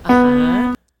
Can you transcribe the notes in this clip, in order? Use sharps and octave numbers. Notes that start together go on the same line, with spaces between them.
B3